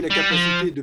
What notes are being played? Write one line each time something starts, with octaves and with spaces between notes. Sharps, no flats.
G3
F3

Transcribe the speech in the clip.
la capacité, de